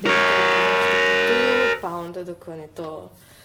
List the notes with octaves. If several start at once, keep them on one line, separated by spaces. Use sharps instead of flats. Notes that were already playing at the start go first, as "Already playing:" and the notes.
A#4 C#5